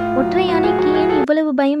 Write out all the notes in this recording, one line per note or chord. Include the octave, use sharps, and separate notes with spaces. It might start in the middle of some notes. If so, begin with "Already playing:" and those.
Already playing: A2 F4
F#3
A2 F#4
G#4
F#3 F#4
G#4
A4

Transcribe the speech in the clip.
ஒற்றை யானைக்கு ஏன் இவ்வளவு பயம்?